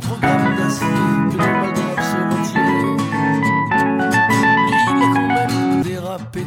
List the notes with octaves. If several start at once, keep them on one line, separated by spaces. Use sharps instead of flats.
C#3 E3 G#3 F#5
B4
C#5
C#3 E3 G#3 B4
E3 G#3 B3 D#5
C#5
B4
C#5
E3 G#3 B3 G#5
D#3 A3 C#4 A5
B5
C#6
C#6
D#3 A3 C#4 A5
B5
F#3 A3 C#4 A5
G#5
F#5
A5
F#3 A3 C#4 B5
A5
B5
A5
F#3 C#4 C#6
B5
G#5
F#5
F#3 C#4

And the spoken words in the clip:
programme d'acier que les mâles doivent se retirer. Lui, il a quand même dérapé